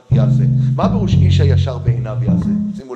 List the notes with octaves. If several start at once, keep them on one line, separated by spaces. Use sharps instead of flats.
C3 D#3 A3
A1 F#3 G3
F#2 C#3 F3
B2
G2 F3
G#3